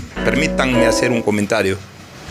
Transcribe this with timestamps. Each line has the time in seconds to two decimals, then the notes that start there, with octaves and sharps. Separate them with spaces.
0.16 G1 D#3 F#3 A3 B3
0.72 G#3 C4 D#4 E4 A#4 B4 C#5